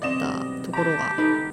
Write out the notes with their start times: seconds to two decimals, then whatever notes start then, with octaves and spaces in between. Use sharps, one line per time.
0.02 B1 C4 D5 D#5 E7
0.73 G4 A5 A#5
1.18 D#4 A4 B4 B5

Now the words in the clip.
たところが